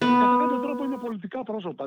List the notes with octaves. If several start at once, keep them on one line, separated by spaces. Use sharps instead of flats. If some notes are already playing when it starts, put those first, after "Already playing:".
B3